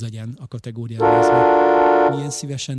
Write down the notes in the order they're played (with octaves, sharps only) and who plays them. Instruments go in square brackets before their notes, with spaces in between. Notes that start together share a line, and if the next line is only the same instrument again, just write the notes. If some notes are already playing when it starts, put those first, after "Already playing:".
[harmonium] D4 F4 F#4 A4 A#4